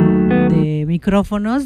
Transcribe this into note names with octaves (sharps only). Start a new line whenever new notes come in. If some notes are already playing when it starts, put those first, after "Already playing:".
Already playing: D#2 D#3 F#3 A3
B3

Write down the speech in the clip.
de micrófonos